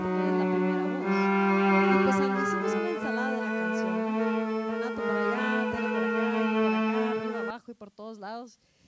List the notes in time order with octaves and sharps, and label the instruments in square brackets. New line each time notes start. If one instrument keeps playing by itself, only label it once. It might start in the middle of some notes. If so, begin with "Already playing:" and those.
Already playing: [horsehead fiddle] F#3 [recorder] D#4
[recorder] D4
[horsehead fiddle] G3 [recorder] F4
[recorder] F#4
G4
G#4
[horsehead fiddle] G#3 [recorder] A4
[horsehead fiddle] A3 [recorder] B4
[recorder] B4
A#4
A4
A#4
[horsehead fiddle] G#3 [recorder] A#4
[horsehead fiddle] A3 [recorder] B4
[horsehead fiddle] A3 [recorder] A#4
[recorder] B4
A#4
A4
A#4